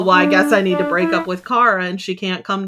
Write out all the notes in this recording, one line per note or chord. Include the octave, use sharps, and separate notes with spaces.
D4
D4
E4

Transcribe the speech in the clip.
"Oh, well, I guess I need to break up with Cara and she can't come